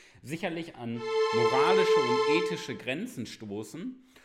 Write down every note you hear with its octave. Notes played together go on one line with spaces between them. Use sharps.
A4 C6